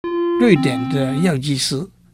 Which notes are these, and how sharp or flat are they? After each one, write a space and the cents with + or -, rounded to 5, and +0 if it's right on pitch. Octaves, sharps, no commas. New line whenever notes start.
F4 -25
C4 +5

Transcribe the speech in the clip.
瑞典的药剂师